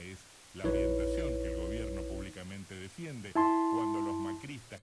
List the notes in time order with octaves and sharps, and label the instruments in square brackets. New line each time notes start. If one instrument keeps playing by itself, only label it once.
[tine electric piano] A#1 D#4 E4 B4 C#5
[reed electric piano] E4 A5 C6